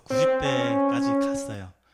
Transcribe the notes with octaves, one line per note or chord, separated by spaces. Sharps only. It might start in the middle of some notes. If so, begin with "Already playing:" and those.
C4
C#4